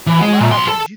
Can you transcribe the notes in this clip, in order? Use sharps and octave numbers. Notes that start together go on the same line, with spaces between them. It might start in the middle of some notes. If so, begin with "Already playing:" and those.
E3
G#3
A#2
B1 C6
A4